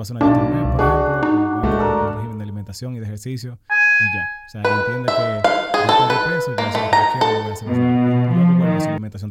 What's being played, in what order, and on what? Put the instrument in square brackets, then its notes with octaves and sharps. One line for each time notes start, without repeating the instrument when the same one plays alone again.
[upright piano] B1 A5 [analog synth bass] D4 [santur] D5
[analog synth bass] C#2
[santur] D4 F#4 [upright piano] G#4
[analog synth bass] D#4
[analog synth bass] D2 [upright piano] G#3 A3
[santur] D4 A4 A#4
[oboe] G#5
[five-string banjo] B4
E5
F5
G#4
A4
B4
A#3
A3
A#5
A4
[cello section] B2
F3
D#3